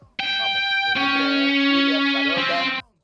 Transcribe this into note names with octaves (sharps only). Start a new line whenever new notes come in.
G5
C#4
C4